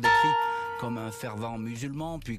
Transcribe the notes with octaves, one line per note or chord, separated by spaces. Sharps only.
A#4 A5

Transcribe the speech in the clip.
décrit comme un fervent musulman, puis